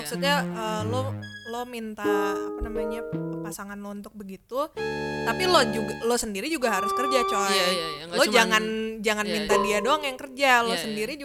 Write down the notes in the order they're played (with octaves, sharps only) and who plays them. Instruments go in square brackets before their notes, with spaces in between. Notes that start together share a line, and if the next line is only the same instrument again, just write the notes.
[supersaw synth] F3
G#2
G#6
[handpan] D#4 G#4
A#4 D#5
E3 E4
[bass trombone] D2 [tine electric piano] A4 [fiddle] G#5 A5
[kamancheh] G4 D6
[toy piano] G4 G#4 A#4 D5 B5 C6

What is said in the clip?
maksudnya uh, lo lo minta apa namanya pasangan lo untuk begitu tapi lo juga lo sendiri juga harus kerja coy yeah, yeah, yeah. lo cuman, jangan jangan yeah, minta yeah. dia doang yang kerja lo yeah, iya. sendiri yeah.